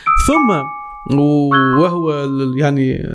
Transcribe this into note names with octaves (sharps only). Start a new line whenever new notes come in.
D#6 E6 D7
G#5 D6 C#7
C#6 E6 F#6 G#6 G7
C6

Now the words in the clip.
ثم وهو يعني